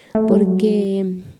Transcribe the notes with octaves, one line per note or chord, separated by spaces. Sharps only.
A3
G3
F#3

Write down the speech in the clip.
porque